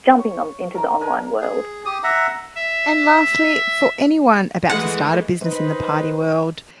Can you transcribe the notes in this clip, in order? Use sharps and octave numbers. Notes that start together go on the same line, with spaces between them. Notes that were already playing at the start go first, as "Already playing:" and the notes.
C#5
A#4 A#5
D4 A#4 G#5
G#4
G4 D#6
E5 F#5 A#5
E5
E3 G#3 A3 F#5
D#3 D#4 B4 C5 D#5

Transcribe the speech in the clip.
jumping on, into the online world. And lastly, for anyone about to start a business in the party world,